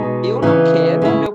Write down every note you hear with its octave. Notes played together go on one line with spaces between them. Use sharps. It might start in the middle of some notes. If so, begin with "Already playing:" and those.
Already playing: B2 G#3 D#4
C#3 E3 B3 D#4
C#3 G#3 C#4 E4